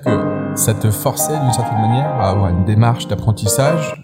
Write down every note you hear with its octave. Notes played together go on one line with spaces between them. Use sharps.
G#1 G2 D3 G#3 C4 C5 D#5
D#5 G5
F5 G#5
G5 A#5
F5 G#5
G5 A#5
F5 G#5
C5 D#5
C5 D#5
G2 D3 F3 A#3 C5
A#4 D5
C5 D#5